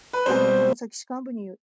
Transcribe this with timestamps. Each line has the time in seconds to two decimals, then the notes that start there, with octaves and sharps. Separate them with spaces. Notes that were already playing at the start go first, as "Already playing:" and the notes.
0.13 B4
0.26 B2 G3 C4 C5